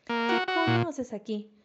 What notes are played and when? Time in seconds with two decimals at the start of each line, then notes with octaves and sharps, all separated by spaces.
0.09 A#3
0.29 F#4
0.48 F#4
0.67 A#2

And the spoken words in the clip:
¿Qué coño haces aquí?